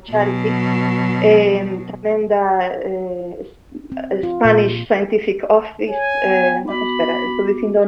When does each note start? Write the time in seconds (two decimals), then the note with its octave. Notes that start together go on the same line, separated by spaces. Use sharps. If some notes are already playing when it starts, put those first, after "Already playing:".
0.11 B2 F#3
3.92 C4
4.23 F4
4.45 A#2
5.88 C#5 G#5
6.23 B3 G5
6.68 B3 F#4 B5 D6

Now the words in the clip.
charity, eh, tamén da eh, Spanish Scientific Office, eh, non, espera, estou dicindo o